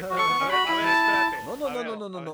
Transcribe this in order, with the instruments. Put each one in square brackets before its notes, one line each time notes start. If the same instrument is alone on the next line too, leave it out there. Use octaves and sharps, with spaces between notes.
[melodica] F#4
[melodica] A4 [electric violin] C#6
[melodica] B3
C#4
[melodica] F#4 [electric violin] B5
[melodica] E4
[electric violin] A5